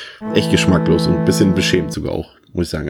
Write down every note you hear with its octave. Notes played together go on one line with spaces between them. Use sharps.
E3 A3